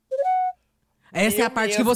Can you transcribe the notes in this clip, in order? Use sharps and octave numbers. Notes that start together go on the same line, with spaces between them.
C5
C#5
F#5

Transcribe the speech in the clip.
Essa é a parte que mesma.